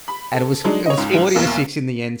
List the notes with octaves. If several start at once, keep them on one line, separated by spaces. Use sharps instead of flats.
B5
A4
F#3 G#3 D4 D#4
C#5 D#5
C#2 G#2
B1 E2 A#3